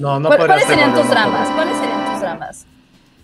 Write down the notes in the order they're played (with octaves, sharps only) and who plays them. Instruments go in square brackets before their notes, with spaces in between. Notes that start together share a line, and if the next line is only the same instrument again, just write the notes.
[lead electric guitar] C#2 A2 [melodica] C4 G5 [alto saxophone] D4 [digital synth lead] B5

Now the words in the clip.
No, no ¿Cuál- podría ¿Cuáles hacerlo serían tus no dramas? podría. ¿Cuáles serían tus dramas?